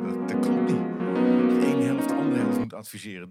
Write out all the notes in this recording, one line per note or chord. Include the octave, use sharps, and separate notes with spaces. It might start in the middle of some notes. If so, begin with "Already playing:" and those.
Already playing: F#3 G#3 A#3 B3
A#3 C#4
G#3 B3
F#3 A#3
F#3 A#3
F3 G#3
F#3 A#3
C#4
B3 D#4
F#3 A#3
A#3 C#4
D#4
C#4 F4
B3 D#4
G#3 B3